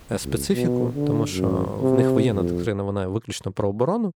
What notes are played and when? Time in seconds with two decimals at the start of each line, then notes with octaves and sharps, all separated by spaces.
0.23 C#2
0.54 B2
0.94 D3
1.30 F#2
1.81 C3
2.33 F2